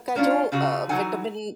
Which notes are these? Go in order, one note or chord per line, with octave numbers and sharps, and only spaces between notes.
A#3 C#4 D4 F4
C#3 F4 F#4 G#4 A4
E3 F#3 D#4 A4 F#5 G#5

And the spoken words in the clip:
का जो विटामिन